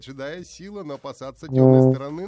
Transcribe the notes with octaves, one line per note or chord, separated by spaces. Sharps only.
C3